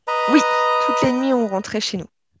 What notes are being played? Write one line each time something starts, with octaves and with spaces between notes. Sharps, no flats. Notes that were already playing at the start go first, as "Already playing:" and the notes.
B4 D#5 A#5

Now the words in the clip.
Oui, toutes les nuits, on rentrait chez nous.